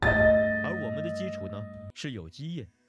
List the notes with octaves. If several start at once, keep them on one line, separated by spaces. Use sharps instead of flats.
G2 A3 D#5 A6